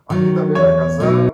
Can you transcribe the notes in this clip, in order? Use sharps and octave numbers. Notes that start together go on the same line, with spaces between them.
D#3 F#3
E2 C#5
B2 F#3 B3 D#4